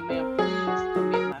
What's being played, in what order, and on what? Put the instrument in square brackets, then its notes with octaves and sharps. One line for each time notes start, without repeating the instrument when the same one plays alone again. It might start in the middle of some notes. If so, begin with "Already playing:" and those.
Already playing: [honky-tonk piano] A#4
[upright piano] C4
[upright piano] F#3 [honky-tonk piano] G#4
[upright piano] F#4
F#3
[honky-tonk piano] A#4